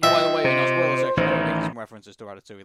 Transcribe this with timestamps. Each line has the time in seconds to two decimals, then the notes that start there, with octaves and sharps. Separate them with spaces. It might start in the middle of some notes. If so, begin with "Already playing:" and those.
0.03 F4 D#5 E5 G5
0.44 C3 C5
1.17 A1 D#3